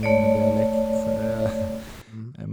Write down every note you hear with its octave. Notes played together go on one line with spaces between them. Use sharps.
A3 C#5 D5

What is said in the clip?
egna dialekt. Eh, Mm.